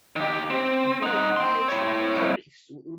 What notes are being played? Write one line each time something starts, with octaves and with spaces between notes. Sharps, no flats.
D#3 G4
C4
D#4 F#5
G5 C6
E4 C#5
C2 F2